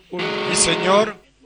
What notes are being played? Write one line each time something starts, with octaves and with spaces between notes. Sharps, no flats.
F#3 G#3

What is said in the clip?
y señor